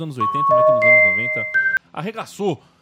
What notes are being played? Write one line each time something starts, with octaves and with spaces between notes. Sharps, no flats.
C#6
D#5
C7
G6